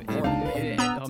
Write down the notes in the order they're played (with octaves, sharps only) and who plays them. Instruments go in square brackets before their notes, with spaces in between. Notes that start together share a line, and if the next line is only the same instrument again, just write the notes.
[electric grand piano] A2 [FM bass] G3
[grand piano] C#2 D4 A5 [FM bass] D#4 [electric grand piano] F5
[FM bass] C2 [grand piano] A#4 B4
[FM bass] A#2 [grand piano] D4
[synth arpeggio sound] B3 A#5 E6